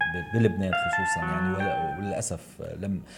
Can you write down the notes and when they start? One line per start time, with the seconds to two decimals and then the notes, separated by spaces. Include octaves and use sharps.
0.01 G#5
0.73 F5
0.93 A5
1.22 F#3
1.60 G5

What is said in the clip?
بلبنان خصوصا يعني وللأسف لم